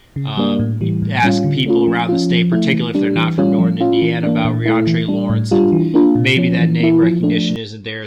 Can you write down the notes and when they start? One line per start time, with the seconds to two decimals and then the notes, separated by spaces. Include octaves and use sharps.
0.16 C#3
0.37 G3 A#3 D4
0.59 A2
0.81 E3 G3
1.02 A2
1.23 G3 C#4 F4
1.44 D3
1.66 A3 C#4 F4
1.88 F3
2.09 C#4 F4
2.31 F3
2.52 A3 E4
2.73 E3
2.94 G3 D4
3.16 E3
3.38 G3 C#4 F4
3.59 F3
3.80 C#4 F4
4.02 E3
4.23 A#3 D4
4.45 A#2
4.66 A3 E4
4.87 E3
5.08 G3 D4
5.29 A2
5.51 G3 D4 F4
5.72 E3
5.94 A#3 D4 F4
6.15 A#2
6.37 F3 C#4
6.59 E3
6.80 A#3 E4
7.02 F3
7.23 A3 D4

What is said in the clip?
Um, you ask people around the state, particularly if they're not from Northern Indiana, about Riantre Lawrence, and maybe that name recognition isn't there.